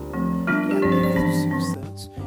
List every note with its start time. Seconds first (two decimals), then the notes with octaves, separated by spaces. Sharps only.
0.13 F3 A3 C4
0.47 G3 B3 D4 F4
0.71 G4
0.82 F3 C4 D5
0.92 C5
1.03 D5
1.16 E3 B3 D4
1.51 D3 F3 C4